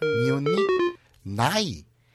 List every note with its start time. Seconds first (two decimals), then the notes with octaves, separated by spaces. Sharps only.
0.02 A#4
0.46 A4
0.58 G4
0.69 F#4
0.79 F4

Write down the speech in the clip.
니혼니 나이